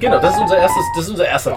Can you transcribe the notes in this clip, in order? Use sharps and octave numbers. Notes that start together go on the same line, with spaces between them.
G5
G#5
G#5
A5
A5
B5
A#5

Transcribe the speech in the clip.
Genau, quasi. das ist unser erstes, das ist unser erster Ja.